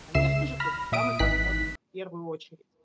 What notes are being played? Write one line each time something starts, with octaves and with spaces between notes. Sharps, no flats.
C#2 C#3 E5 C7 E7
B5 F6 A#6
A#2 E5 D#6 D7
G#1 E3 D#4 F#6 B6